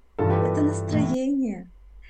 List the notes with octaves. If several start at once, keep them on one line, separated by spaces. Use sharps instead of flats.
G2 E3 F4 A4
G4 B4
G4 B4
A2 E3